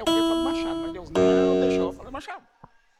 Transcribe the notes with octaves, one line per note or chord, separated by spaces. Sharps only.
E4
F#2